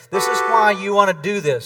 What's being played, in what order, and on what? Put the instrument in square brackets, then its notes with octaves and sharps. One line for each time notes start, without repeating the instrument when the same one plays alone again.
[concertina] F#4 G4 A4 B4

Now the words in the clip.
This is why you want to do this.